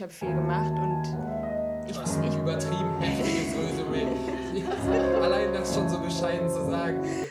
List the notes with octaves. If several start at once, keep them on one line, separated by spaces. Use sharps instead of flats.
D#2 D#3 F#3 A3 G#5
A5
A5
G#5
D#2 D#3 G#3 F#5
E5
D#5
F#2 D#3 G#3
C#5
A4
G#4
C#2 C#3 G#3 F#4
F#4
E4
E4
G#4
F#4
C#2 C3 F#3 A3 G#4
C#2 C#3 F#3
C#5
C5
C#5
F#2 C#3 E3 A3 C#5
C5
C5
A4
F#1 F#2 C#3 G#4
F#4
E4
F#4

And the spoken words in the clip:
habe viel gemacht und Du hast ein ich, übertrieben heftiges Resümee. Allein das schon so bescheiden zu sagen.